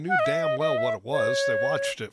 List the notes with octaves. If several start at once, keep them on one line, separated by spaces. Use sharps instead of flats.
F#5
D#5
E5
D#5
D#5
E5
C#5